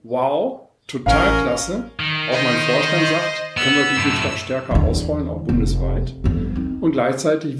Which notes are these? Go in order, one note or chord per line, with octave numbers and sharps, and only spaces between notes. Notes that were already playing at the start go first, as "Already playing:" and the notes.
A1 C#4 A#4 F5
D#3
C5 D#5
B3 E6
F#2 A2
E2 D3
F1
G1 F2
C4 D#4